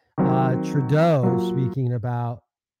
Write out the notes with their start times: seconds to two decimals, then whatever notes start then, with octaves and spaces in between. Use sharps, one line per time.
0.18 D#3 F#3 C4
1.23 F#3 A#3 F4